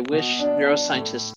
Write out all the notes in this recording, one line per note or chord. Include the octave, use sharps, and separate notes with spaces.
B2
D4
D4
A2